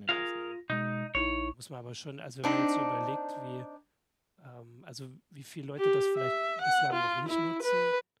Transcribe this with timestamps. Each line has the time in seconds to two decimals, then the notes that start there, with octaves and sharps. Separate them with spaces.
0.09 F4 G#4 A#4 F5 A#6
0.70 B2 G#3 D#4
1.15 A#1 D#4 E4 C#5
2.44 C4 D4 D#4
5.79 G4
6.17 E5
6.62 F#5
6.93 F4
7.29 E4
7.63 B4